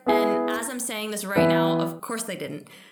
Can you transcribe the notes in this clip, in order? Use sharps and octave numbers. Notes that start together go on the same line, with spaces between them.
B3 E4 G#4
E3 B3 E4 B4